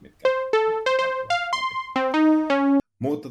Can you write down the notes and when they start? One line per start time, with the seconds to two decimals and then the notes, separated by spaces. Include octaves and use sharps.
0.25 C5
0.53 A4
0.86 C5
0.99 C5
1.30 F5
1.53 C6
1.96 C4
2.14 D#4
2.50 C#4